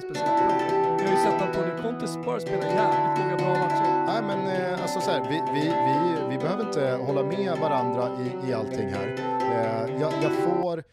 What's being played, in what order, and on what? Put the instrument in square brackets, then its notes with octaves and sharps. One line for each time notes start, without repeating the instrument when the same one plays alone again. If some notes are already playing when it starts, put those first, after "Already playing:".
Already playing: [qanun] F#4
A3 D4
E4
C3 F#4
G4
E3 A4
G4
E3
A4
B3 G4
E4
E3
F#4
E3 E4
B3
E3
E3
D3 G4
D4
D3 F#4
E4
D3 E4
D3 F#4
D3 F#4
D4
D3
E4
C4 F#4
D3
C3
F#3
C4 D4
C3
A3
C3
D4
A3 E4
C4
G3
B3
G3
C3
G3
C3
G3 A4
G3
C4
F#3
C3
C3
C3 B4
C4 A4
C4 G4
C3
D3
C4 E4
F#4
D3 G4